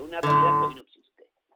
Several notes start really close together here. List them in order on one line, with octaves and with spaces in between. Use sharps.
D3 F#2 A2